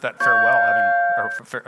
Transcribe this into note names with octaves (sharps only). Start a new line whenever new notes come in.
C#5 F5 G6